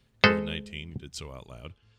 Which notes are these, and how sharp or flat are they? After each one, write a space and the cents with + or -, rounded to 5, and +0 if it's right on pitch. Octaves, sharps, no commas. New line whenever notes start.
G#3 +0 A4 +0 C5 -35